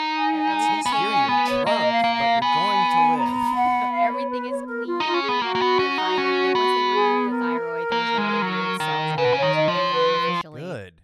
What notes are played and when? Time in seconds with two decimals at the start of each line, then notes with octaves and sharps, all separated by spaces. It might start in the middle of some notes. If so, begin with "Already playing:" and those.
Already playing: D#4
0.17 G#5
0.86 B3
0.92 C#4 G#5
1.10 G#5
1.29 B3 G#5
1.49 C#5
1.66 A#3 D#5
1.91 F5
2.04 A#3
2.16 F5
2.41 B3 G#5
3.17 A#5
3.55 F#5
3.92 F5
4.11 C#5
4.30 B4
4.49 C#5
4.67 A#4
4.86 F4
5.00 D#4 F4
5.14 C#4
5.23 G#4
5.29 B3
5.42 A#3 F#4
5.55 A#3
5.61 B3
5.79 C#4
5.98 D#4
6.18 C#4
6.55 B3
6.93 G#4
7.29 A#4
7.92 A#3
8.18 G#3
8.42 F#3
8.80 D#3
9.18 C#3 B4
9.24 B2
9.33 C#3 C#5
9.43 D#3
9.54 D#5
9.68 F3
9.74 C#5
9.93 B4